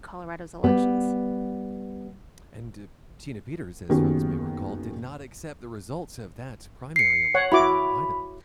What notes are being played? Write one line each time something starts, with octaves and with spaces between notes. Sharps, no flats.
G3 B3
F#1 D#3 B3 C#4 F#4 G4
C7 C#7
C#5 F#5
E4 F#4 B5 D6